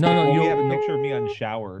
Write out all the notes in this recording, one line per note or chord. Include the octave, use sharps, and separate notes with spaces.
G#4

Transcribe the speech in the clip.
No, no, well, you we know- have a no. picture of me unshowered.